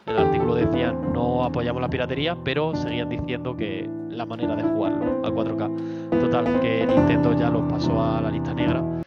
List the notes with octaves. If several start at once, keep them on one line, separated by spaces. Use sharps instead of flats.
A4
E2 D3 G4
A4
E4
B3
C4
E2 D3 C4
E2 B2
E2 B2 D4
A2 E3
A2 E3 D4
E4
D4
B3
C4
A2 E3
A2 E3 B3
B3
C4
B3
C4
E2 C3 E3 D4
E2 C3 E3
D4
E2 B2 E4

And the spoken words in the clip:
En el artículo decían no apoyamos la piratería, pero seguían diciendo que la manera de jugarlo a 4K. Total, que Nintendo ya los pasó a la lista negra